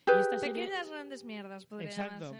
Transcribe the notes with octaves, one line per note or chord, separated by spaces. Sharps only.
G4 G#4 B4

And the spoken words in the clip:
Y esta serie. Pequeñas grandes mierdas, podría Exacto, llamarse.